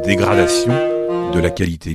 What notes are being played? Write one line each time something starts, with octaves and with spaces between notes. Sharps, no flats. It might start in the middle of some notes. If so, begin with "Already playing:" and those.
Already playing: F4 A#4 D#5
F4
F3 D#5
F4
D#3 D#5
A#4
F3 F5
C#5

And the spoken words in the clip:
dégradation de la qualité